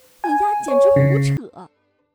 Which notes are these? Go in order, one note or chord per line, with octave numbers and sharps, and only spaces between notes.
G#5
C#5
C#3